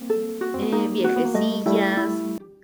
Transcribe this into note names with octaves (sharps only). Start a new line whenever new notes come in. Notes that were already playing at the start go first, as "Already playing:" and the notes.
Already playing: A#3 C4
A4
F#4
C4
B3
G#3 A#3 D#4
C4 F#4
B3
A#3
G3 A3 D#5
G3 A3 E4
E4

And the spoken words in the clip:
Eh, viejecillas,